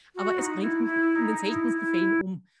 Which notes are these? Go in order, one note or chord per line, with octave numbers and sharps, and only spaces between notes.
F#4
D#4
E4
E4
D#4
E4
E4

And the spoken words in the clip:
Aber es bringt mich in den seltensten Fällen um.